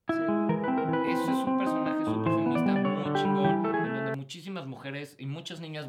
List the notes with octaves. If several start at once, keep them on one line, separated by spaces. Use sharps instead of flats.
E4
G#3
E3 A#4
B4
C4
A#4
E3 B4
C4
C4
C4
D#4
D#4
A2
E3 C5
B3
D5
G3
D5
D3 C#5
D3
G4
G3
E3 G4
A3 A4
G#4
A3